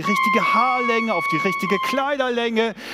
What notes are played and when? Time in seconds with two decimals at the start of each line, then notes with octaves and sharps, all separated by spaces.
0.05 C#6
0.16 C6
0.40 C#6
0.66 C#6
1.67 C6